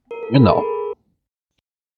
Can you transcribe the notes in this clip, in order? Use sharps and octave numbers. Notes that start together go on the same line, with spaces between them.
A#4
A4
B5
G#4
A#4